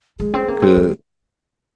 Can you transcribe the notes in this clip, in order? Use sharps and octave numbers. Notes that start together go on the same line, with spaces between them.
G#3 G#4
C4
A#3
C4
G3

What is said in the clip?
que